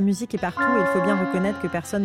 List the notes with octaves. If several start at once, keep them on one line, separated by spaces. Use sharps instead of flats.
C#4 F5 C6 F6 A6